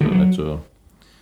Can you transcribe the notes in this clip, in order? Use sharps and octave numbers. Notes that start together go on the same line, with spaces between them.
D3
A3
F#3